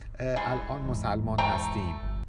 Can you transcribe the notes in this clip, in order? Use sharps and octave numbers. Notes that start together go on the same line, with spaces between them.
E3 G3 G#3
E2 G#2
A3 G5 A#5
G1